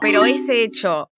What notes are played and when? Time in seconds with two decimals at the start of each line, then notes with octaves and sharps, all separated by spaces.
0.02 D4
0.08 G4
0.15 F#4
0.21 C4